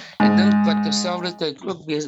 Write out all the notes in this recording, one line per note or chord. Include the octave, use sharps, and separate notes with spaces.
G#2